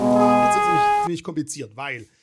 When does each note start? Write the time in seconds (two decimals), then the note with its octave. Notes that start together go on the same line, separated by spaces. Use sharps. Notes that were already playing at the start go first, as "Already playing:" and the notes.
Already playing: B2 G#3 B3
0.17 G#4